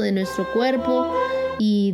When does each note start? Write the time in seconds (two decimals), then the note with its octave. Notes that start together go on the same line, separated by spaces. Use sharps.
0.22 C5
0.78 E4
1.12 C5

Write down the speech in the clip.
de nuestro cuerpo y